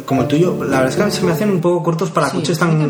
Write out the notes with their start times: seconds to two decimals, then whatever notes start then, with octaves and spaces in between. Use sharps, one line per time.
0.10 F5
0.18 D3 D5
0.44 F#3 A3
0.70 D3 F4
0.97 F#3 A3 F#4
1.23 C#3 A4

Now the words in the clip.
Como el tuyo. La verdad es que se me hacen un poco cortos para Sí, coches a tan